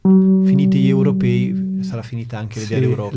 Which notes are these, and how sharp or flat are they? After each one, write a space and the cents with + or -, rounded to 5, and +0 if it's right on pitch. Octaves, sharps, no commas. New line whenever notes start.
F#3 +45